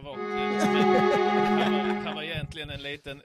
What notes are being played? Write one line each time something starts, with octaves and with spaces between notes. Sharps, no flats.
G#3 F#4 G#4